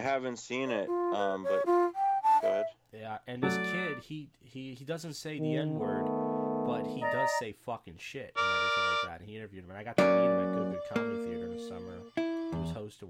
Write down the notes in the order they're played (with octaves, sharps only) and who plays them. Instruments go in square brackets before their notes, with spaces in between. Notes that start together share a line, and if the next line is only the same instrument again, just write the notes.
[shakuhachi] D5
F4
B4
C#5
F4
G5
A5
E5
[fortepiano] F#3 A3 [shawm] D5
[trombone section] D#3
D#3 A3 B3
[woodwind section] D5 D#5 A#5
[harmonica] A#4 D5
[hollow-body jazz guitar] F#3 A#3 C#4 [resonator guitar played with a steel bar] D5
[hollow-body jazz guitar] A#3
E4
E2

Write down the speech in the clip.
haven't seen it, um, but go ahead. Yeah, and this kid, he he he doesn't say the N word, but he does say fucking shit and everything like that. And he interviewed him, and I got to meet him at Good Good Comedy Theater in the summer. He was hosting